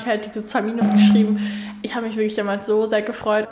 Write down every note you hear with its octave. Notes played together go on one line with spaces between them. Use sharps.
G#3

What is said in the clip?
ich halt diese zwei Minus geschrieben. Ich habe mich wirklich damals so sehr gefreut.